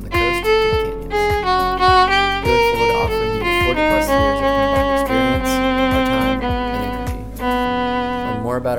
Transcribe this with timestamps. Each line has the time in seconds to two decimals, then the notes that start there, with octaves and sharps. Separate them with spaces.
0.12 F4
0.45 A4
1.12 G#4
1.43 F#4
1.78 F#4
2.10 G4
2.44 A#4
2.77 A#4
3.09 A4
3.43 F4
3.76 D#4
4.09 C#4
4.42 C#4
5.08 C4
5.42 C4
6.42 B3
7.40 B3